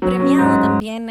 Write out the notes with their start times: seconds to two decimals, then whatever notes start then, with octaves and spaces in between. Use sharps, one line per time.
0.02 F#3
0.20 C#4
0.38 G#2